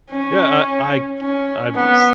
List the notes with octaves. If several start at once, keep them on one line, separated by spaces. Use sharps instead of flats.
C#4
C#4
B3